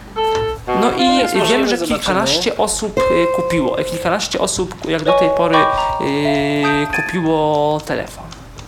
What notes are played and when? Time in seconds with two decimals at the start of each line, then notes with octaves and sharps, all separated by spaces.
0.17 A4
0.66 B2
0.98 F4
1.34 A3
2.97 C5
5.06 B4 C#5 D#5 G#5 C#6
5.53 D#5 G5 B5 C#6 D6 G6
5.78 A#5
6.25 E5 F5
6.63 A5 D#6 G6 D7
6.93 G#6 A6 D7 D#7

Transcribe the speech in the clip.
No i No wiem, że zobaczymy. kilkanaście osób y, kupiło, kilkanaście osób jak do tej pory y, kupiło telefon.